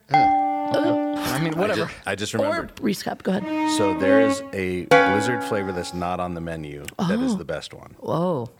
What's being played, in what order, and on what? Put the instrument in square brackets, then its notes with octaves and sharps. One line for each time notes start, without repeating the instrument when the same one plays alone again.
[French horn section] D4 [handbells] G5
[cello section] D#4
C#4
[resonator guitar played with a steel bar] C#4 B4 F5 G5